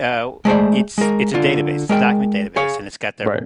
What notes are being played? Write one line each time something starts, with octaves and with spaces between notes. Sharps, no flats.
G#3 A3 C5 D5
G#3 A#4
D3 F4
G#3 A#4 G5
G#4 C#5 F5